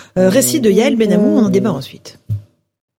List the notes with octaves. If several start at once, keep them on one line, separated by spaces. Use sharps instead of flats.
B2
A3
G#3
B2